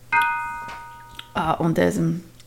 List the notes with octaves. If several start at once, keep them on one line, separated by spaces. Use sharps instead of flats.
A#5 D#6 F#6 G6 C7 D#7